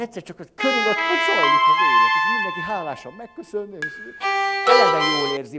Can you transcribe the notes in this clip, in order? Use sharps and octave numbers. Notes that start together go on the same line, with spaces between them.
G#4
E4
C6
A5
G#6
G4
G4 A#4 B4 B5 E6
C6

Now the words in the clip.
egyszer csak az körülött ott zajlik az élet. Ez mindenki hálásan megköszönni, és eleve jól érzi